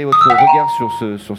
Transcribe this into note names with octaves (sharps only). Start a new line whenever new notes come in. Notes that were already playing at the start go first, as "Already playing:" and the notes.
D#6
E6
F#5
G5
A#5